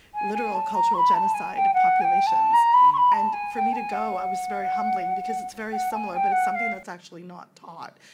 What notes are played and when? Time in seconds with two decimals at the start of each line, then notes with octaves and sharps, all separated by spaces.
0.14 G#5
0.34 G#5
0.54 A5
0.74 A#5
0.94 C#6
0.97 B5
1.14 A5
1.34 G#5
1.54 G#5
1.57 G5
1.74 F#5
2.00 G#5
2.04 G5
2.26 A5
2.53 A#5
2.73 B5
2.93 C#6
2.97 B5
3.13 A5
3.33 G#5
3.53 G#5
3.57 G5
3.72 A5
3.77 G#5
3.93 F#5
5.72 G5
5.75 F#5
5.92 A5
5.95 G#5
6.11 G#5
6.16 G5
6.32 F#5
6.51 F#5
6.55 F5